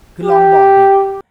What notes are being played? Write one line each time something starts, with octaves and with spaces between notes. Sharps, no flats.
G4